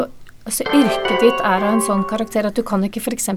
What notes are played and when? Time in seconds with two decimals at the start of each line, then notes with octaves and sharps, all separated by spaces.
0.66 A4 C5 D5 F#5 G5
0.84 G4 D5 E5
1.05 F#4 C5 C#5 F#5 B5
1.57 G4 C6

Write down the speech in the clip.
jo altså Yrket ditt er av en sånn karakter at du kan ikke f.eks.